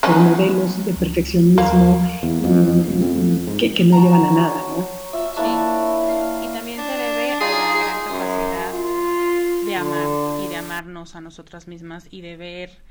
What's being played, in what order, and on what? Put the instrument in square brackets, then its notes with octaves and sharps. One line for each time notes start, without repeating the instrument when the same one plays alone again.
[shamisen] B3 C#4 D#4
[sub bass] C#2
[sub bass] D#2 [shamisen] A#3
[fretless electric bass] E2
F2
F2
E1
F2
G#2
[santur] F#5 A5 C#6 [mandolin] A#5
[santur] F#3
[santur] F4 [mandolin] E5
[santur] A#3 E4 C#5 [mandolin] D4 A5 C#6
[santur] F5
[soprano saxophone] D4
[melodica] D#4 F4 [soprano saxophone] G#4
[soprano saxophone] G#4
[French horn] F#2
F4
D3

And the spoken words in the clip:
por modelos de perfeccionismo y, que, que, no llevan a nada, ¿no? Sí, y también se debe a la gran capacidad de amar y de amarnos a nosotras mismas y de ver